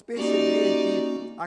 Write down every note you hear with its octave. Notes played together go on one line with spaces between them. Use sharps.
A#3 C#4 D#4 F#4 G4 D5